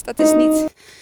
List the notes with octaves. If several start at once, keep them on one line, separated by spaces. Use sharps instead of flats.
D#4